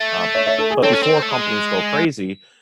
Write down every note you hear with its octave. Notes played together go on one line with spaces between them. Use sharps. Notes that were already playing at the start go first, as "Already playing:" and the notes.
Already playing: A3
C#5 E5
C#5 E5
A4
G#4
C4 A4 C#5
C#4
C4
A3
G#3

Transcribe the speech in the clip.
Uh, but before companies go crazy,